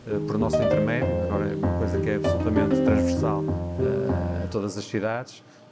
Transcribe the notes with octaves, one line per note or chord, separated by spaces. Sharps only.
D#3 G#3
D#2
D#5
D5
D#3 G#3 C5
F2 C5
D#3 G3
F2
D#3 G3
F2 D5
D#4
D#3 G3 D4
C4
F2
D#3 G3
F2
C3 G3
F2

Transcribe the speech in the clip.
por nosso intermédio, agora é uma coisa que é absolutamente transversal a todas as cidades,